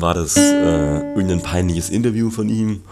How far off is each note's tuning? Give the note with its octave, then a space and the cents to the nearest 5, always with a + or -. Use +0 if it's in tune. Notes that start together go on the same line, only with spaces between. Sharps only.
D4 -35